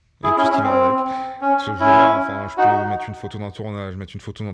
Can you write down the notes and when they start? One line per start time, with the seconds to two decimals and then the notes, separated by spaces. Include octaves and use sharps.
0.24 E4 G#4
0.37 C#4 E4
0.50 C#4
0.64 C4
1.41 C#4
1.80 C#4 E4
2.58 D#4 F#4